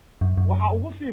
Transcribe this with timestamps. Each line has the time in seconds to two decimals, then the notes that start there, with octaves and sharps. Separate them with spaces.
0.21 F#2
0.37 F#2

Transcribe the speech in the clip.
Waxaa ugu sii